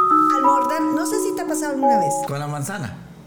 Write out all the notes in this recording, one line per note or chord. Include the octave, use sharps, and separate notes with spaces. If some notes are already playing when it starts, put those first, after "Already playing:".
Already playing: F#4 D#6 E6
D#4 E6
D#6
C#5 B5
D#4
F#4
D#4
C#5 G#5